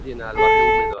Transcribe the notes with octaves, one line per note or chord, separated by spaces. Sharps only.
A4